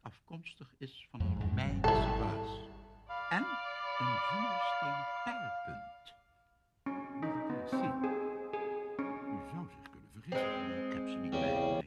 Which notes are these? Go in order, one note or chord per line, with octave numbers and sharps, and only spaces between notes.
F2 G#3
E2 G2 G#3
F#1 B2 F#3
G#1 G3 E4 A4
D5 F5 B5
C#4
D#4
B3
C4
G#4
G#4
C#4
G#3 C4
E2 C#3 G3